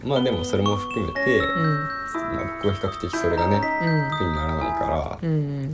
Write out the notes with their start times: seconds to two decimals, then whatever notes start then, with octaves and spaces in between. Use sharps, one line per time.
0.16 B3 G7
0.41 G7
0.66 C#6
0.91 E7
1.15 C#4 A#6
1.40 E6
1.64 G6
1.90 G6
2.15 E4 D#6
2.39 C#7
2.63 G7
2.88 D#6
3.13 E4 G6
3.30 D#4
3.38 A#5
3.46 C#4
3.62 D#4 B6
3.87 G6
4.12 D#6
4.37 D#6
4.61 E4 G#5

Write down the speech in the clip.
まあでもそれも含めて、うん。まあ、僕は比較的それがねうん。苦にならないからうん。